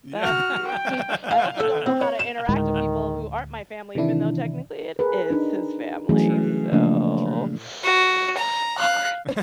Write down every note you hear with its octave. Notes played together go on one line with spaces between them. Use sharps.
F#4 F6
G5
F5
A4
C4
C#5
E7
D2 A2 D#3 G#3
C3 D#3 E3 D4 E4
G#4 A#4 B4
D4 D#4
E3 F#3 G3 A3 C#4 G#4
C#3 F3 A3 A#3 D4
F#4
A#5
F5 F#6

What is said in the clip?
That's weird. I also don't know how to interact with people who aren't my family, even though technically it is his family. True, so true. awkward.